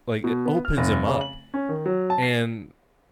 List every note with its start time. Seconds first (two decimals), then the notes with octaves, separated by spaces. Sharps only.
0.24 B2
0.46 B3
0.65 F6
0.77 F1
1.06 C#3
1.21 F#7
1.54 C#4
1.69 D#3
1.86 F#3
2.10 A5
2.22 C7